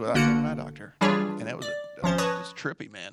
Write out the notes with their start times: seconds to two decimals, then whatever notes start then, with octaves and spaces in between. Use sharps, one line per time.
0.14 G1 D3 A#3 F#4 F#6 C#7
1.01 E3 G3 D4 F4 G#4 C#5
1.62 D5
2.02 G#1 F3 C#4 C5
2.18 B4 C#5 A5 C#6 D#6 A#6